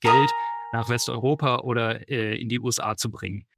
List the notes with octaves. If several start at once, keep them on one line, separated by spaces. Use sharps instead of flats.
A#4 G#5 A#5 D#6